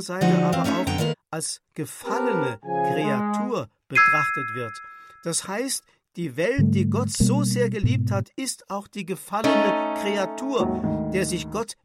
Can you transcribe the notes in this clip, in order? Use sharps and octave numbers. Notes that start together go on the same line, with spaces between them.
D3 F3 G3 G#3 D#4 F#4
E3 C4 F5
A3 C#4 D#4 C#5 E5
F#2 D3 B3 G5 A#5
D#3 G#3 A#3 A#4 B4
B3 C4 G4 A#4 B4 A5
C#3 F3 G#4 G#5
G#3
E6 G#6 C7 D#7
G#2 D3 G3 A3
B2 G3 A#3
G#2 B2
A3 C#4 D#4
D#2 G#2 F#3
D2 G#2 D#3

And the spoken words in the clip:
Seite aber auch als gefallene Kreatur betrachtet wird. Das heißt, die Welt, die Gott so sehr geliebt hat, ist auch die gefallene Kreatur, der sich Gott